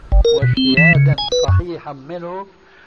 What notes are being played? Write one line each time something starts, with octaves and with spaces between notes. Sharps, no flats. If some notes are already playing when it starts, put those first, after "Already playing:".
G1
A#4
B2
C4
E3
C#3
G#5
B4
F#2